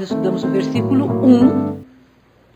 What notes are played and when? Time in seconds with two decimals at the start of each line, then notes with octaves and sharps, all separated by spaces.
0.10 D#3 A3 C4
0.42 D#3 A3 C4
0.75 A2 F#3 A#3
1.08 A2 F#3 A#3
1.40 G2 D3 A3 D4 A4